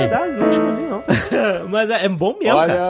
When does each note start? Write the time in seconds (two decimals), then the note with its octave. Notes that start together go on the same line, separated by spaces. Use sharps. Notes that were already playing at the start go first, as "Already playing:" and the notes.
Already playing: C#5 E5
0.41 E3 A3 D#4